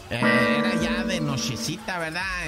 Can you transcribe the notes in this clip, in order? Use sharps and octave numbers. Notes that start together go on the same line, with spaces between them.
A3 A#3 D#4 B4 D5